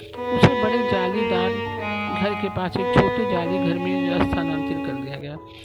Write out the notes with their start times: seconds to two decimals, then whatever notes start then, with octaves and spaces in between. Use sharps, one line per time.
0.16 B3
1.13 A#3
1.80 G#3
2.78 B3
3.43 C#4
3.76 C#4